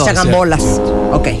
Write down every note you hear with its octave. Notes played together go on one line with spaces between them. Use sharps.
C2 G#2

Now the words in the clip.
se hagan Cierto, bolas. cierto. Ok.